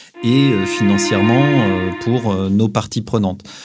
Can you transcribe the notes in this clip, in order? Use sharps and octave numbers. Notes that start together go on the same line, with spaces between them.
D#4 F4